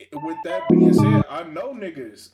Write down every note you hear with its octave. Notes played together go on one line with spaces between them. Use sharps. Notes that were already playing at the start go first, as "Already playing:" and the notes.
A5
E5 B5
F3 G#3 B3 D#4 F4 F#4
A2 C#3 G#3 D#4 A5 D6